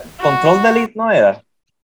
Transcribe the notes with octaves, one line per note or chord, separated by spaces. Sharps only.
F#4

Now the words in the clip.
Control Delete, ¿no era?